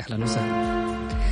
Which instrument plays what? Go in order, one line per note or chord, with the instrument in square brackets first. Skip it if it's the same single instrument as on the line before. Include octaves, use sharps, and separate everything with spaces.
[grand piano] A2 [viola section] F4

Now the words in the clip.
أهلا وسهلا.